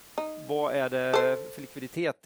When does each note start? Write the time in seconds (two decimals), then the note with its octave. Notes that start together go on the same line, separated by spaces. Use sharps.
0.18 D#4
1.13 A4 C5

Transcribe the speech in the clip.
vad är det för likviditet